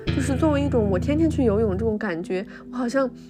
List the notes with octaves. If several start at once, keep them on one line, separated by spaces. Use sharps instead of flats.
E2 A2 C#3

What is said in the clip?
就是作为一种我天天去游泳这种感觉，我好像